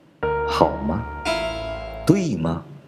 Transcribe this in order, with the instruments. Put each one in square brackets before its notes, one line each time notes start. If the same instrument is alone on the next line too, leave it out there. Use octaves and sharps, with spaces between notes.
[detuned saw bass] D2 [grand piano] A#4
[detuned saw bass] A1 [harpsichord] E4 F4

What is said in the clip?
好吗？对吗？